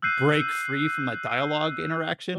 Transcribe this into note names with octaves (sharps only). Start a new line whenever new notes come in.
E6 F#6 G6 C7 D#7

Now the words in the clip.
break free from that dialogue interaction.